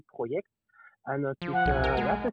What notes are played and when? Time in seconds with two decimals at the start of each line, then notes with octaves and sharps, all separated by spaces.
1.42 F3
1.53 F#5
1.66 B1 G#5
1.84 A#4
1.97 G#3